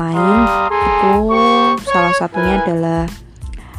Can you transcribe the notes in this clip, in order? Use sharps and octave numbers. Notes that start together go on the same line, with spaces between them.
G3 F5 A#5 C6 D#6
G#4 A4 G#5 A#5 C6
G4 C5 C#6
C#5
E4 A#4 B4 G#5